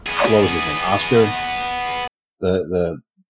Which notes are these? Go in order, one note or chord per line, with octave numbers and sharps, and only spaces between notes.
B3 G#4